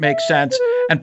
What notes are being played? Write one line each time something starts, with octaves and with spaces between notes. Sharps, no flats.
F5
E5
C5
B4
A#4
B4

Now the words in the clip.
make sense and